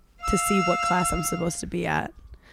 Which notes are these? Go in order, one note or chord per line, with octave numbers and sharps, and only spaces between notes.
F5 E6